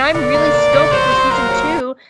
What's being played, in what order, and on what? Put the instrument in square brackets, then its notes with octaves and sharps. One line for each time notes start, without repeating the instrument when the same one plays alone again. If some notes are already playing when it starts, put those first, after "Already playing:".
[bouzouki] D3 [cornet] D5
[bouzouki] A#3
D4
D3
[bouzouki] F#3 [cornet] C5
[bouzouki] F#3
[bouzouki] A#3 [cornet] A#4
[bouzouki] F#3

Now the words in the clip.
I'm really stoked for season two